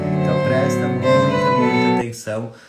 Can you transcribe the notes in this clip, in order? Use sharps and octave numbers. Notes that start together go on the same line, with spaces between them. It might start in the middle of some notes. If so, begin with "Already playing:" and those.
Already playing: F#2 D3 F#3 A3
C5
A2 F#3 B3
G2 D3 A3 C5
B4
B2 F#3 B3 A4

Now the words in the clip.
Então presta muita, muita atenção